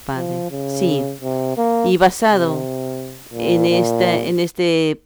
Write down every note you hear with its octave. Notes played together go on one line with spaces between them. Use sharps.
F3
C#3
C3
A#3
C3
A#2
A#2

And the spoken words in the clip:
Padre. Sí, y basado en este, en este,